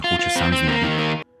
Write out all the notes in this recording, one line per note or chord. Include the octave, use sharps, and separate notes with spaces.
F4
F4
C4
C4
A#3
D#3
A#3